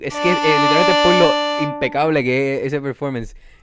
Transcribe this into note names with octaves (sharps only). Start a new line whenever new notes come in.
D4 D5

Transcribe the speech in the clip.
Es que eh, literalmente es por lo impecable que es ese performance.